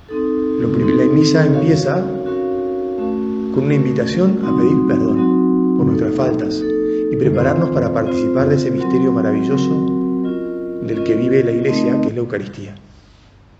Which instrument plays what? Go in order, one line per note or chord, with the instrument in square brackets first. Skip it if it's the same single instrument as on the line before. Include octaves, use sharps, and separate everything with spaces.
[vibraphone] C4 D#4 A4
C4 D#4 A4
C#4 F#4 A#4 C#5 F5
C#4 F#4 A#4 C#5 F5
A3 C#4 F#4 A#4
A3 C#4 F#4 A#4
F#3 C4 D#4 F#4
F#3 C4 D#4 F#4
A#3 D#4 A4
A#3 D#4 A4
C4 F4 C5
C4 F4 C5
F#3 C4 F#4 A#4
F#3 C4 F#4 A#4
C#4 F4 A#4 D#5
C#4 F4 A#4 D#5
A3 C4 D#4 A#4 D#5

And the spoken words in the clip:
la misa empieza con una invitación a pedir perdón por nuestras faltas y prepararnos para participar de ese misterio maravilloso del que vive la Iglesia, que es la Eucaristía.